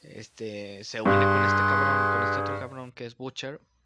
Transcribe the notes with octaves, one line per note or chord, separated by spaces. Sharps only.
G2 G#4 C6 F#6